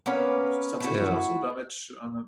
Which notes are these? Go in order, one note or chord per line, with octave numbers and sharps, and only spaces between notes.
A#3 B3 C#4 B4
A3 E4 F#4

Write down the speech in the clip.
brauchen. Und es ist tatsächlich ja. noch so, damit,